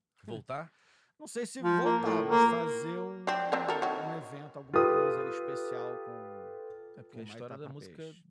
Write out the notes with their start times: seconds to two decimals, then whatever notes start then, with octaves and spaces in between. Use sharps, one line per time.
1.62 F3
1.85 A#3
2.03 A2
2.28 A#3
3.27 C4 D4
3.52 C4 D4 A#4
3.69 A4 A#4
3.82 D#3 F#3
4.74 F4 G4 A4 B4 D#6